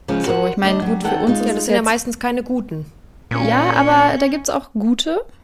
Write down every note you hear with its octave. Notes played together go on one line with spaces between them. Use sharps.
C#3 F3 G#3 C#4
F#4 A#4 C5 D#5 F#5
D2 D4 D#5
F#3 G3
E2 D#3 A4 F#5 G5
G#3 D#4 F4
A#2 C#4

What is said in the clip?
So, ich meine, gut, für uns ist Ja, das sind ja meistens keine guten. Ja, aber da gibt es auch gute.